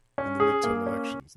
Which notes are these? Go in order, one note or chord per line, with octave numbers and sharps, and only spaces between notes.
C#4
G#4
A#3
C#4